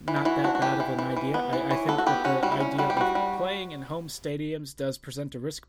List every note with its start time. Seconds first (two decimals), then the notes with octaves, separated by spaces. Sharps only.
0.08 E3
0.16 E4
0.25 E3 F#4
0.44 D4 F#4
0.55 F#4
0.62 E3 G4
0.80 E3
0.99 E3
1.16 E3
1.34 B3
1.53 E3
1.70 E3 C#5
1.89 B3 A4
1.98 F#4
2.07 B3 G4
2.25 C#4 F#4
2.43 G3 F#4
2.52 E4
2.60 C#4
2.78 G3 F#4
2.90 G4
2.97 G3 F#4
3.15 G3